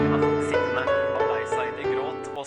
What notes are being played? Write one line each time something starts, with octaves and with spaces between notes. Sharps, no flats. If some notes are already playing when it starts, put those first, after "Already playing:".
Already playing: F#2 D3 A3 A4
A4
B4
C#5
A4
A4
G4